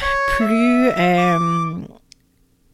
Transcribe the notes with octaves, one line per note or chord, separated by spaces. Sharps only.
C#5
E5
D6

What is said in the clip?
plus... Euh,